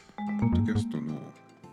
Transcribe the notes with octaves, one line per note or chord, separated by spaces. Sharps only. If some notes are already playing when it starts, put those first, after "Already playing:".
G#3
G#3
A#2 A#3
F2
G#2
G#2